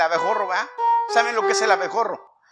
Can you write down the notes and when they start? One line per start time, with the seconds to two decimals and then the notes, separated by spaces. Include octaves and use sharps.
0.16 B4
0.78 A#4
1.09 G#4
1.40 G4